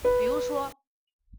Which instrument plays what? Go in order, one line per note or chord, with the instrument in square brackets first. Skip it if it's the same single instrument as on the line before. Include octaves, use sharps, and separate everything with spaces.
[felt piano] B4